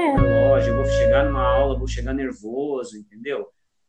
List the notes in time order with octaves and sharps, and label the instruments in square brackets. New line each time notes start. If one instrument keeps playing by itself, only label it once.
[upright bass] A1 [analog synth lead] C#5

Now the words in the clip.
para o relógio, eu vou chegar numa aula, vou chegar nervoso, entendeu?